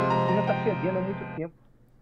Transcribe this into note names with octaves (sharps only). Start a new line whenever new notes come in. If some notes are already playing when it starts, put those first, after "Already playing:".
Already playing: C3 F3 G#3 C6
A#5
A#5
G5